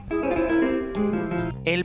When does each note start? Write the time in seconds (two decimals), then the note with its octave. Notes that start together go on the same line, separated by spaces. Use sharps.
0.10 E4 G#4
0.23 C#4 C5
0.31 F4
0.36 E4 C5
0.49 E4 A#4
0.62 C4 G4
0.96 G#3
1.13 F3 E4
1.31 F3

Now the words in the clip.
El